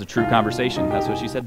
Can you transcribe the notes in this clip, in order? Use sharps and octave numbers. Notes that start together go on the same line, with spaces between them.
C2 F4 F5
G3
B2
G3
B2 D#4 D#5
B2 G4 G5
C2 G#4 G#5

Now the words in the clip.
a true conversation. That's what she said